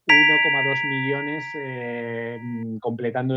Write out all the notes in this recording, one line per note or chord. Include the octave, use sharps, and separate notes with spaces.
A#5 G#6 B6 D7 F7